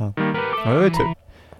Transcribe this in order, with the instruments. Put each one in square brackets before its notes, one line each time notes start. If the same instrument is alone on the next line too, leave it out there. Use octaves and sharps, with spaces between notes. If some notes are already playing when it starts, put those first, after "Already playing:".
[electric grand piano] D#3 G3 A#3
[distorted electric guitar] B3 G4 [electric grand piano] A#4 B4
[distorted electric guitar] A4 E5 [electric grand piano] D6
[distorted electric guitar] E3
[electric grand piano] A#5 B5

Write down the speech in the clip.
Ja. Ja, det var ju tur.